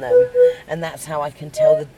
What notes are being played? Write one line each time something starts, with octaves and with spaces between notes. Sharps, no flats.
B4
B4
D#5